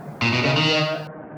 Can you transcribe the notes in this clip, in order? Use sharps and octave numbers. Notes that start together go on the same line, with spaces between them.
A#2
B2
C#3
D#3